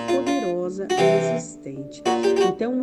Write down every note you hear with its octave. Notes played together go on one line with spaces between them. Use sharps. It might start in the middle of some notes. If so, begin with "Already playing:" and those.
Already playing: A#2
F4
F4
F#4
C3 E3 G4
A#2 F#4
G4
G4
F#4